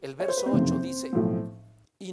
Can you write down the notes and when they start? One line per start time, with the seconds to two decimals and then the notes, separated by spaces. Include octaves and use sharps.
0.20 C#5
0.28 C5
0.37 B4
0.46 C4 C5
0.51 F#1 F2 C3 D#3
1.13 B1 A2 F3